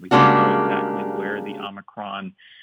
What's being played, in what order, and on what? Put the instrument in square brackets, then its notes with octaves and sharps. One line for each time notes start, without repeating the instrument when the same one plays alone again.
[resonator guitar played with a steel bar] C#3 G3 G#3 A#3 D4 F#4